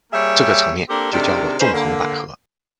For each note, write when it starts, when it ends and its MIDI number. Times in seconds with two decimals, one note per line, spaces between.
0.13 0.72 55
0.13 0.72 58
0.13 0.72 68
0.13 0.72 73
0.13 0.72 76
0.89 1.09 58
0.89 1.09 60
0.89 1.09 62
0.89 1.09 67
0.89 1.09 69
0.89 1.09 70
1.12 1.55 48
1.12 1.55 51
1.12 1.55 56
1.12 1.55 57
1.12 1.55 62
1.12 1.55 67
1.60 1.71 61
1.60 1.71 63
1.60 1.71 71
1.60 1.71 72
1.73 2.21 50
1.73 2.21 58